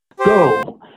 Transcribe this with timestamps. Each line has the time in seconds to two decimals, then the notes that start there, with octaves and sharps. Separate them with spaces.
0.19 G4 C5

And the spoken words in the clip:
Go,